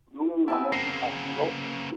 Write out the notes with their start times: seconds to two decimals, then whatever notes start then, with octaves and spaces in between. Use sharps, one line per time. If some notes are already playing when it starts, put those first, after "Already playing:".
0.48 B3 C4 E4 G#5 A5
0.72 C#3 A#3 A#6 C7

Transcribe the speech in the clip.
mínimamente invasivo, y